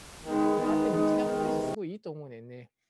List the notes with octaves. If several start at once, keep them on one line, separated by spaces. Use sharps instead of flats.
D#3 G#3 B3 D#4
D#3 G#3 B3 D#4
D#3 G#3 B3 D#4
D#3 G#3 B3 D#4
C3 D#3